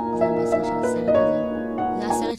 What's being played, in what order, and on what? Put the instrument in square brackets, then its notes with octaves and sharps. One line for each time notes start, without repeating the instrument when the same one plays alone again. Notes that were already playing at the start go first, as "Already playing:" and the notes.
Already playing: [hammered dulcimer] A#2 A#3 [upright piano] G#5 A#5
[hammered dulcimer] D#4
[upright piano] E5
[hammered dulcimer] A#2
[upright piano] E5
[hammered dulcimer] A#3
[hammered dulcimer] A#2 [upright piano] B4
[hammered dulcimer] D#4 [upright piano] D#5
[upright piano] C#5
[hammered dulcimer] A#2
G#3
[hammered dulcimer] A#2 [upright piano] F#5
[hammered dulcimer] D#4
[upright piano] G#5